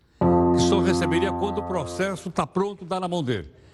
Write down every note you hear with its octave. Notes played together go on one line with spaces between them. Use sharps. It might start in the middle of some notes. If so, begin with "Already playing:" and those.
F2 F3